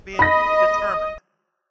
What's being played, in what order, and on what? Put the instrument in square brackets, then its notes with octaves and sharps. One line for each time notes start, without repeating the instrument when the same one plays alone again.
[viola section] D#5 [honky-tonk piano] B5 A#6